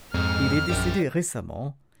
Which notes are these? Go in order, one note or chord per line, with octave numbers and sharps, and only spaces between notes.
F2 G#2 F6
A#1 F#2 G4 D5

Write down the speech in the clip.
Il est décédé récemment.